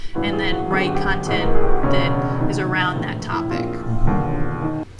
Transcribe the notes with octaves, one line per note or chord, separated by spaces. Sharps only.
A1 G2 E3 F#4
G#4
F#4
G1 F#2 D3 G#4
G4
F#4
G4
A1 G#2 E3 G#4
A#4
G#4
G4
F#4
E1 D2 C#3 C#4
D2 C3 D#3
A#1 A2 E3
E4
A#1 A#2 F4
E1 D#2 D3
D#3